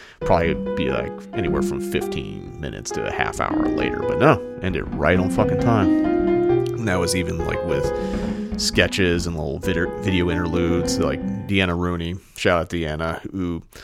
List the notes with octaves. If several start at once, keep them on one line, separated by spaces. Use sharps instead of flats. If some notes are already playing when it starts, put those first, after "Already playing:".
D#3 B4
G3
G3
B4
G#4
F4
F3
G3
G4
C4
B3
G#4
G4
B3
D#4
B3
G4
B3 G#4
B4
C4
C4
B3
F3 C4
D3 B3
G#3 C4
D#4
G#3 F4
G3
F4
B2
B2 G4
B4
D#3 G#4
C5
D3 B4
D#3 G#4
G3
G#3
G3
G#3
G#3
B3
B3
C4
C4 B4
B3
G#3 G#4
G3
G#2 D4
D4
B3
B3
D3
D#3 C4
F3
G3